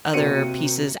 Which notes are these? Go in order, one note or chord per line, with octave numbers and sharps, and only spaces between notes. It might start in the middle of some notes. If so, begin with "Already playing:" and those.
C3 A#3 C4 F#4 C#7 D#7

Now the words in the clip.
other pieces